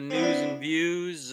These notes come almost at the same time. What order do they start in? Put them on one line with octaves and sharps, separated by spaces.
C4 B3 E4 D4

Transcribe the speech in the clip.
news and views,